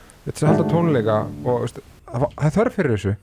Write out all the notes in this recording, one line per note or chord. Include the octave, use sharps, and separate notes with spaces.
G#2 D3 F#3 A3 D4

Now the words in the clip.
þetta halda tónleika og veist, það það þörf fyrir þessu.